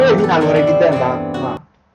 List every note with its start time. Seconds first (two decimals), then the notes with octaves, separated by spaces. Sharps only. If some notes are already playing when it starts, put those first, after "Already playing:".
Already playing: E2 G2 C3 E3 A3 B3 E4 G4
0.18 B4
0.24 A4
0.40 B2 G3 B3 E4
0.56 D4
0.67 C4
0.92 G2 E3 B3 C4
1.34 F#4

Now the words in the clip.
nu e vina lor, evident, dar na,